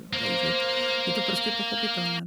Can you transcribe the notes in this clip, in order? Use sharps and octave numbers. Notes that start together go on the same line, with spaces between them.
A#3 C5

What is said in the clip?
jo. Takže je to prostě pochopitelné,